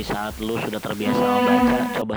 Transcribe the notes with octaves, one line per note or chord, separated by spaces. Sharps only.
B3